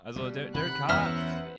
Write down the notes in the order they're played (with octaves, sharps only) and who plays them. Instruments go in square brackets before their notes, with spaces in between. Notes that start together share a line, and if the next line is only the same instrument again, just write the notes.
[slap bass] B2 G3
[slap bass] C3 D#3 [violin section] F#5 B5 F#6
[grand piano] E2 [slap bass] C#4 [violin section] B4 C5 F#5 [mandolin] E5 A#5 F6